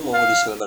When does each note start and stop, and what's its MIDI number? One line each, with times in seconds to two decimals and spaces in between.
0.14 0.43 77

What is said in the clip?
mau disclaimer